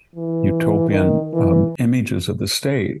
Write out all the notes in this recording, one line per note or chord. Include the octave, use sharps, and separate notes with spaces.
E3
D#3
E3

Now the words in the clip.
utopian um, images of the state.